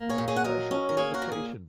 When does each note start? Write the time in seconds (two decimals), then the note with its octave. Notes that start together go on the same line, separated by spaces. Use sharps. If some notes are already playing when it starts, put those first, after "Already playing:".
Already playing: A#3
0.09 G#4 C#5
0.18 A#2
0.28 G#4 C#5
0.36 F#5
0.44 F#3 A#4 D#5
0.71 C#4
0.89 A#4
0.97 A#3 G#4 C#5
1.14 F#4 A#4
1.22 A#2
1.32 G#4